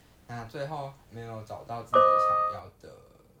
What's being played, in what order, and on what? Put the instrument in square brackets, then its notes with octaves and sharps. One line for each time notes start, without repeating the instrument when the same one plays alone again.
[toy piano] C5 D6 [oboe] D#5